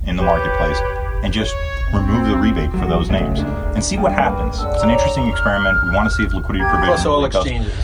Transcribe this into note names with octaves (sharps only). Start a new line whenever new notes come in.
G4 B4 C#5
C#5
C4
F#3 F#4
C#3 F#3 G#3 A3
A#3 D4 G#4
F#2 G3 D4 G#4 D5 G5
A#3 B4
D3 G#3 F#5 E6
G4 C#5 A#5
F6
A#3 G4 G5 G#6